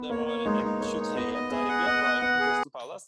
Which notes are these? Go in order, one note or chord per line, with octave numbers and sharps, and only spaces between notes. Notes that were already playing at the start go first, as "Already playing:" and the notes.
Already playing: B3
A#3 C#5
C#5
G#3 D#4
D#4
A#3 C#5
D#4
B3 D#5
D#5
B3 G#4
F#5
B3 D#5
F#5
B3 F#5
G#4